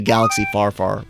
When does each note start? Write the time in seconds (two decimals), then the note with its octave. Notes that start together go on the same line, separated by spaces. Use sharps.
0.08 A#5
0.15 C#6
0.22 D#6
0.30 G5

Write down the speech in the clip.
galaxy far, far,